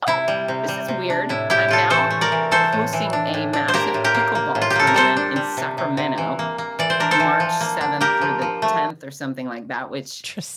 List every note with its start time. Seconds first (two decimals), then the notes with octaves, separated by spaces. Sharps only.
0.07 C3 E4
0.28 G3
0.48 C3
0.68 G3
0.88 C3
1.10 D4
1.29 A2 E4
1.50 A2 E4 G4
1.68 A2 F4 A4
1.90 E3 A4 C5
2.10 A3
2.21 A#4 D5
2.32 E3
2.51 E3 A4 C5
2.73 A2
2.93 E3
3.13 D4
3.34 A2
3.53 D4
3.68 C5
3.74 A#3 G4 A#4
3.94 A2
4.04 G4 A#4
4.14 A#3
4.35 A#3
4.55 A2
4.62 F4
4.70 G4
4.76 A#3 A4
4.87 A#4
4.94 G3 A4 C5
5.17 D4
5.36 G3
5.57 C3
5.78 C3
5.97 C3
6.18 E3
6.39 A#3
6.58 A#3
6.79 E3 D5
6.90 C5
7.00 D4 A#4
7.11 A4 C5
7.20 E3
7.40 F3
7.60 A#3
7.81 D4
8.01 A#3 G4 A#4
8.21 F3
8.42 F3
8.62 A3